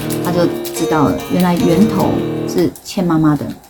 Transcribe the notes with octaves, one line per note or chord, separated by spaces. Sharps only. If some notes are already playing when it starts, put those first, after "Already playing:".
Already playing: C#2 A#2 D#3
C#2
A#3
C#3
D#3 A#3
A#2 D#3
C#2